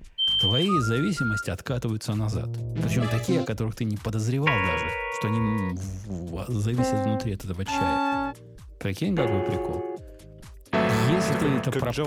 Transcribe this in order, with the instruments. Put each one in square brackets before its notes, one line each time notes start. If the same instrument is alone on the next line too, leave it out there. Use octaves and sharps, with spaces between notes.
[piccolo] G7
D#6
F6
F6
[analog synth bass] A#2
[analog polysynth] D#2 G#2 E3
G#4 D5 E5
[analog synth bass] C3 [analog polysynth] C4 F4
[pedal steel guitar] A#4 B4 C#5
[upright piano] C4
[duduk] C#4 [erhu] A5
[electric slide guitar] F4 F#4 G#4 C#5
[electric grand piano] G#1 F2 F#3 A3 B4 E5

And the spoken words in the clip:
Твои зависимости откатываются назад. Причем такие, о которых ты не подозревал даже, что они зависят внутри от этого чая. Прикинь, какой прикол. Если это ты как, это как пропустишь...